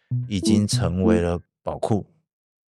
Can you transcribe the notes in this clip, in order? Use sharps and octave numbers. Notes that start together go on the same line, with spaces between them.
B2
A3 E4
B2
A3 E4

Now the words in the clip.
已经成为了宝库。